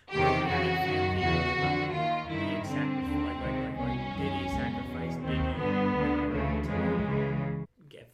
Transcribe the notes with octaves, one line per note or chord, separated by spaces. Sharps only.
E2 C3 D#3 G4
F2 C#3 E3 F#4
F#2 D#3
E2 C#3 E3 F#4
F2 D3
D#2 D#3 F4
G2 D#3 E4
G2 D3 C4
D#2 D3
C#2 C3 D#3
C2 B2 C#4
F#2 D#3
C#2 B2
E2 B2
D#2 D#3 C4
G2 D3 B3
D2 D3
D2 C#3 E3 A3
F2 C#3 E3 G#3
C#2 C#3 E3